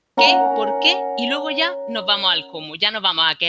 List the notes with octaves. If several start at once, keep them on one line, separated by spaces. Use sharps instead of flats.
C#4 A#4 F#5